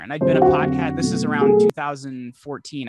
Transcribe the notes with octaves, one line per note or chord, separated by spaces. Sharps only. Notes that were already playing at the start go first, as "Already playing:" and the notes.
F2 D3 F#3 C5
G4
F#4
F2 D3 F#3
B2 F#3 A3
B2 F#3 A3 G#4